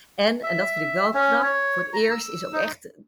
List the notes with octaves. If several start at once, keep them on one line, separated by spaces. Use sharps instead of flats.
E5
C#4
C#5
A#5
E6
D#4